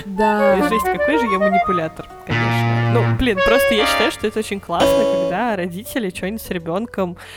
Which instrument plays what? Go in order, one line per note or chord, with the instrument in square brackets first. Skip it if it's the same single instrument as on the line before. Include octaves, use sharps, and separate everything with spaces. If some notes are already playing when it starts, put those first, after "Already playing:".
[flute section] A5
C#5
D4
C6
F#4
D5
A#4
C#6
D#5
F5
D#6
[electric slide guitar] A#2
[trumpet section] C#5
C#4 D#4 G#4 D5 F5
[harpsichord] E3 C#4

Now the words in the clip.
Да. И Жесть, какой же я манипулятор, конечно. Ну, блин, просто я считаю, что это очень классно, когда родители что-нибудь с ребенком